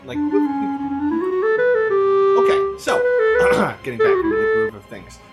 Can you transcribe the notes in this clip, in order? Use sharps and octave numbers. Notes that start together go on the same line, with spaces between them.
D4
D4
C#4
C#4
C#4
D4
E4
F#4
F#4
A4
B4
A4
G4
B4
B4
A4
B4
A4
G4
F#4
E4
A4